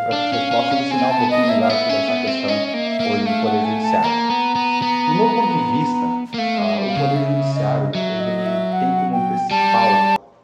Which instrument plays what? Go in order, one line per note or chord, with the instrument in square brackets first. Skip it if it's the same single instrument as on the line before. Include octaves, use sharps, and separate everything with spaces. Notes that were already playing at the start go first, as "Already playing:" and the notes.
Already playing: [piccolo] F5
[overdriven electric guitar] D4
C#4
C#4
C#4
[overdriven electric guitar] C4 [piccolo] G#5
[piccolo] A5
[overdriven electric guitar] B3
[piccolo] D#5
[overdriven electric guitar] A#3
[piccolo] E5
F5
[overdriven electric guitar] B3 [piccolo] E5
[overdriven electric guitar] C#4
B3
C4
[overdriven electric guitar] C#4 [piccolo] D#5
[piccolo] D#5
[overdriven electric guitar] A#3
[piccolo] E5
[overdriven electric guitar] A#3
[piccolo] F5
[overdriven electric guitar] A3 [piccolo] F5
[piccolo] F#5
G#5
A5
[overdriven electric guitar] A#3 [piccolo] A#5
[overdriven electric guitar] B3
B3
B3
A#3
[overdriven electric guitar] A3 [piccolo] F5
[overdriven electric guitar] G#3
[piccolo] E5
[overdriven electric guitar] G3
[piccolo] F5
[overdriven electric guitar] C#3
[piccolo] E5
D#5
[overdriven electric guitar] F#3 [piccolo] E5
[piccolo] D#5
E5
F#5
G5
[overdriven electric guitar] G3 [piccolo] A5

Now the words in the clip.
para que vocês possam elucidar um pouquinho melhor sobre essa questão hoje do Poder Judiciário. No meu ponto de vista, o Poder Judiciário ele tem como principal